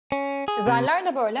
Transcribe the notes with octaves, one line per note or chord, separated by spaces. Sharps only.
C#4
G#4
C3